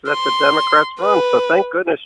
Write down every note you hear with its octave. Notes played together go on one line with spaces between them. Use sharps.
C6
B4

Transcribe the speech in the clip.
that the Democrats run. So thank goodness